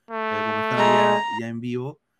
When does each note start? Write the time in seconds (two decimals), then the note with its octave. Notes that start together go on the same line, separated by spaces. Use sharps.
0.11 A3
0.77 G#3 A#5